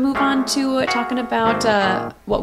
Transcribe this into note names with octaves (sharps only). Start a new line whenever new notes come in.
G#3 A3 F4 G4 C#5 F5
F#4 G#4 A#4 F5 F#5
G#1 A3 A#3 C4 C5
A#2 D#3 G#4